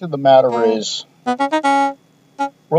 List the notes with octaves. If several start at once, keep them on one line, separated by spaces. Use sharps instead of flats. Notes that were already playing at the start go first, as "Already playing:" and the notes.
A#3
B3
C#4
D#4
C#4
C#4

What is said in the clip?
of the matter is, were